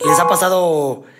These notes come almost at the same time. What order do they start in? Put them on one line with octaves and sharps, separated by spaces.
B4 C#6 C6 G#5